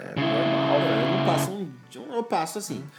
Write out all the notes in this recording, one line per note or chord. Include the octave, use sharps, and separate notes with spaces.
C#3 E4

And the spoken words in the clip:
É normal. Não, eu não passo um... Eu passo assim.